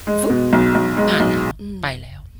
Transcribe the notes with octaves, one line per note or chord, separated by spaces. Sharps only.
G#3
B2
B1
B1
G#3
B1